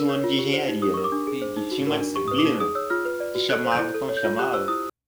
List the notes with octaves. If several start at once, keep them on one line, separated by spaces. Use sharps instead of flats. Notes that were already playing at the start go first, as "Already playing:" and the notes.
Already playing: D4 A#4 E6
C#5
F4
G4
C5
D#4
G4 D#6
A#4 C#6
D6
D4
G#4
C5
D#4
F#4
A#4
D4
G4 C#6
B4 D#6
D6
D#4
G#4 D#6
C#5 E6
F4 F6
B4
D5
F#4
A4 F#6
C5
G6
E4
A4
C#5
G6
F4
G4 F#6
C5 E6
E4 D#6